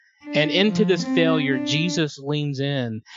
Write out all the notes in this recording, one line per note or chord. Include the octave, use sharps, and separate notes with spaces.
D4
F3
C4
D4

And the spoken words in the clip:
And into this failure, Jesus leans in